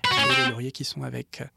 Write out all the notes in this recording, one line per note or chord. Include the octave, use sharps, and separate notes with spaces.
B4
F#4
C#4
C#5
C4